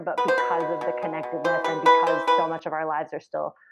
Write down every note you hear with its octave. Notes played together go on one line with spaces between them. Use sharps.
B3 B4
C5
B2 B4
B2
B2
G#3
B2
E3 C5
G3 B4
E3 B4
E3 C5
E3 B4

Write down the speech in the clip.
But because of the connectedness and because so much of our lives are still